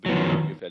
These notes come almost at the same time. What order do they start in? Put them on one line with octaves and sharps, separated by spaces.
F#3 B3 F3 D#3